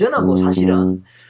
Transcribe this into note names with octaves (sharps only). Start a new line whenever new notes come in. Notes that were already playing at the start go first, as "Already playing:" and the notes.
F#2
F#2